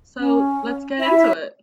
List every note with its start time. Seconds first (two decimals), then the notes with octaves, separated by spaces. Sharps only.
0.18 C#4
0.99 E4 E5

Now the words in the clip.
So let's get into it.